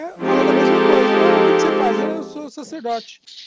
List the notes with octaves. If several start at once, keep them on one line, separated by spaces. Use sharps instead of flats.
F3 G#3 C4 D#4 G4 A4